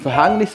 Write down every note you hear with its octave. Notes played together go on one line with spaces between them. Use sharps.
F5
F#5